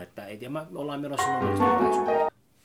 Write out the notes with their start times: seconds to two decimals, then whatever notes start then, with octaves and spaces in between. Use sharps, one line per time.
1.18 F#5 C6 A#6
1.40 G2 G4
1.60 A#3 B3 F#5 A5 A#5 C#6
1.78 A3 F#4 G#5
2.06 A#4 D#5 G5 A#5